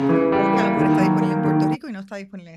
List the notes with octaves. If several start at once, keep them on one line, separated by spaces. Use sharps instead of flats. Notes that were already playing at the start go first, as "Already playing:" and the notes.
Already playing: C#3
E3
G3
A#3
D#3
F#3
A#3
D#3